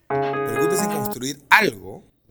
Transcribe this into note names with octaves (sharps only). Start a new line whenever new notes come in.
C#3
G#4
G#4
G#3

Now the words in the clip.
Preocúpense en construir algo